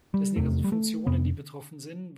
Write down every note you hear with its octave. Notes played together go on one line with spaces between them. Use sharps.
G3
F1 E2 C3 A3
G3
A3
F1 F2 C3 B3